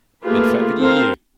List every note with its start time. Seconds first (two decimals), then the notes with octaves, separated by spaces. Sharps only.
0.23 A3 A#3 F4 G4 G#4 B4
0.78 C4 A4 A#4 C5 F5